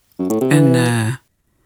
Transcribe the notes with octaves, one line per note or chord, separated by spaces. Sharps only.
F#2
A2
C3
E3